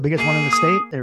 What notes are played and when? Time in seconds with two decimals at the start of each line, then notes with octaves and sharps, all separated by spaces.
0.15 A#3 G#4
0.53 D#6